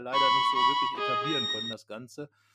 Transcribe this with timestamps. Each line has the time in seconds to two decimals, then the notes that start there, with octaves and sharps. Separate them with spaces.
0.14 B5 C#6
0.56 B5 C#6
0.98 G#4 D#5
1.27 A#6